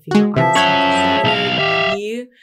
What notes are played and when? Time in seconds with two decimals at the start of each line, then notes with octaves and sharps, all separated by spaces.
0.11 G#3 F#4
0.36 C3 E3 F3 E5
0.56 C#4 F#5 C#6 G#6 B6
1.24 B1 F5
1.58 G4 E5 F5